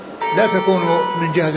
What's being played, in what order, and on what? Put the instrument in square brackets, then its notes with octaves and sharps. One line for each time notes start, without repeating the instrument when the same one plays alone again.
[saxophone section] G4 A4 [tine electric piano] A#5
[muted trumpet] B4